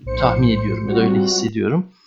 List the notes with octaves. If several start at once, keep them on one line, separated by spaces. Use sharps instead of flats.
A#1 A2 C5 C#7
G3 C4 F4 F#4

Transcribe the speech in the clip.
tahmin ediyorum ya da öyle hissediyorum.